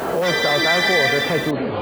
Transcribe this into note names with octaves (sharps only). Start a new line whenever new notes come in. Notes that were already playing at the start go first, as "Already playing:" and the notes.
D6 G6 A6 B6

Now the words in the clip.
我表达过我的态度。